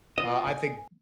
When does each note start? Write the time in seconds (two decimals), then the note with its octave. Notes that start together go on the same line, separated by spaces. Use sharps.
0.18 B3 F4 D#5
0.47 G#5